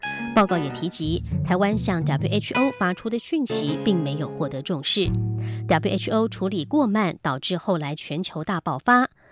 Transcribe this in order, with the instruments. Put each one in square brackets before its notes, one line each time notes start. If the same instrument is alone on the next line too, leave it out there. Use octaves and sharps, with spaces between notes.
[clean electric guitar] C#2 G#5
[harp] A#3
[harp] G2 F#4 [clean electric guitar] G3 B3
[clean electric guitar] B2 [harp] D#4
[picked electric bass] A1 D2
F#2 D3 F3 F#3
F3
D1 B2 F3 B3
D3 A#3
A2 D#3
[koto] B4
[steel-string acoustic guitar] C3 D#3 A3 C#4 F4 A4
C#3 G#3 C4 G#4
[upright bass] A2 F#3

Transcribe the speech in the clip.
报告也提及，台湾向 WHO 发出的讯息并没有获得重视，WHO 处理过慢，导致后来全球大爆发。